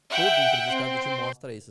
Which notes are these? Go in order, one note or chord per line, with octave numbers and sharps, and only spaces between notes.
E5 F#5 G5
C4